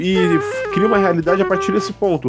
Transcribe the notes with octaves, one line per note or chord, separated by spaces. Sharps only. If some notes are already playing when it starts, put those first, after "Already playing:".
A4
G#4
G4
G#4
C5
G#4
G4
G4
F#4
G4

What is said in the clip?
e cria uma realidade a partir desse ponto.